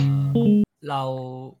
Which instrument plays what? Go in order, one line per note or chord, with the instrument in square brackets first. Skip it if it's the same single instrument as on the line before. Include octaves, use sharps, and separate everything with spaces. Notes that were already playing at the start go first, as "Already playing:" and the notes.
Already playing: [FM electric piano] C#3
A#3
G#3